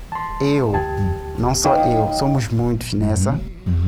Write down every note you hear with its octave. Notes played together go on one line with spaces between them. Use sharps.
A5 C6
D2 G4 A5 G#6
D#4 C#5 D#5 F5 G5 D6